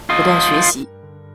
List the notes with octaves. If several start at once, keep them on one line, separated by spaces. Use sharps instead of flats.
F4 D#5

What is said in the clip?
不断学习，